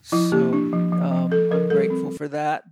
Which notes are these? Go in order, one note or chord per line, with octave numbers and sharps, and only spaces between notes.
F3 E4
A#3 G4
D4
F3
F3
F3
F3 A4
F3 A#4
G3 A4
C4